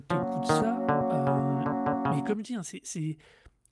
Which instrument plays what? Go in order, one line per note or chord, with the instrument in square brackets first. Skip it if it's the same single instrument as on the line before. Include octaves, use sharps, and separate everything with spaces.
[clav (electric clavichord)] F3 [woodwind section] F#3 A#3 C#4
[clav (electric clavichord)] D#3
D3
C#3
D3
D3
C#3